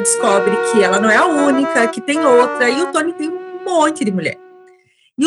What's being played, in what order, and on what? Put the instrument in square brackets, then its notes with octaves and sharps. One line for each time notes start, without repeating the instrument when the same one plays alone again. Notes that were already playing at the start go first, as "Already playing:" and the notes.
Already playing: [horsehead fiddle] A#4
[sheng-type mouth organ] F#4
[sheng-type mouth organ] E4 [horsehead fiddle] G4
[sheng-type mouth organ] F#4
E4
E4
[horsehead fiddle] F#4
[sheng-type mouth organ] E4 [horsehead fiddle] A#4
[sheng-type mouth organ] D4
[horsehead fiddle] F#4
[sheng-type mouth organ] C#4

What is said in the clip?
descobre que ela não é a única, que tem outra, e o Tony tem um monte de mulher. E